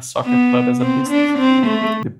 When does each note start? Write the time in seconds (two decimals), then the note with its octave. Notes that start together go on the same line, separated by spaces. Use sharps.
0.24 B3
0.81 C4
1.10 D4
1.38 C4
1.66 A3